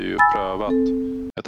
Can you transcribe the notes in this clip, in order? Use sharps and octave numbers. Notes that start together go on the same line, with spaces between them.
G#5 B5 E6 A6
C4 A4